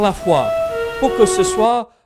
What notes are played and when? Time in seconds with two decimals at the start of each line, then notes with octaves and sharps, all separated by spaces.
0.21 E5
0.72 A#4
1.08 F#4